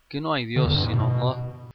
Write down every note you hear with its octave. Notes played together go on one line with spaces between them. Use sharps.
D3
E2
G2
G#2
B2